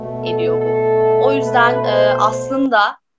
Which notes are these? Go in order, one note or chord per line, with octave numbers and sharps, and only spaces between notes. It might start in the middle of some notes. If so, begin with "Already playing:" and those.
Already playing: B2 A3
A4
A4
B4
C5
C5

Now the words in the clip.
ediyor bu. O yüzden e, aslında